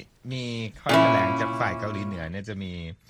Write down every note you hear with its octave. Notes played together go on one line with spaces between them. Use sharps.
A#2 C#4 E4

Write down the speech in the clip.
มีข้อยแถลงจากฝ่ายเกาหลีเหนือเนี่ยจะมี